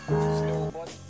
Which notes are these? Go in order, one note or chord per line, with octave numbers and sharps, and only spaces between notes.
D#2 D#3 G#3 D#4